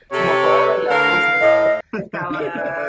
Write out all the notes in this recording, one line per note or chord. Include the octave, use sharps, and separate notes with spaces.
C3 A4 C#5
B4
A2 D3 A#4 F5
A2 D#5